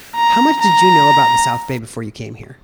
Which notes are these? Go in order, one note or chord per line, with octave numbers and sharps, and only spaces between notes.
A#5
A#5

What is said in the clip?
How much did you know about the South Bay before you came here?